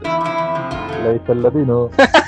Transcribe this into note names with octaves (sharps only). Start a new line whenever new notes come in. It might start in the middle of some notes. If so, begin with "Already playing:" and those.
E2 E4
C3 F3 E4
E2
C3 F3
A2 F4
F#3 A3